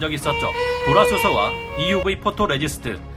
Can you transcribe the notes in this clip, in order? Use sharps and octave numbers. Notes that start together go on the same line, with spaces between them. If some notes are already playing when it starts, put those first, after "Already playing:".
A#4
B4
B4
A#4
C#5